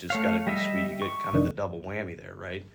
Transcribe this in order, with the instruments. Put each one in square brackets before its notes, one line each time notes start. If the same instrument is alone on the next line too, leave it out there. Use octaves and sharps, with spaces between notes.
[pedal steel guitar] A3 C#5 F5
G3 D#5 E5
C#6
[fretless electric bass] F1 D#3 D4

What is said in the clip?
has got to be sweet. You get kind of the double whammy there, right?